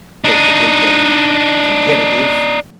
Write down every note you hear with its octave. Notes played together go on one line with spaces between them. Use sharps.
D4 D#4